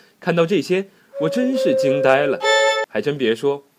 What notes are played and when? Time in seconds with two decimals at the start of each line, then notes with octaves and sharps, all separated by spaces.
1.13 C#5
1.52 C5
2.42 A4 C#5 A6